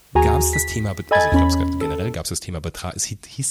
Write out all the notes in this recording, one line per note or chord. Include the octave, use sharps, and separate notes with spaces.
D#2 F#4 G#4 G#5 A#5
B6
A4 D#5 G#5 B5 G#6 A6
E2 C#4 B5
A4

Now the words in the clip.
gab es das Thema, also ich glaube generell gab es das Thema Betrag, es hieß,